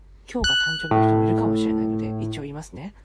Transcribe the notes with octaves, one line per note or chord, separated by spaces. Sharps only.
F#6
A2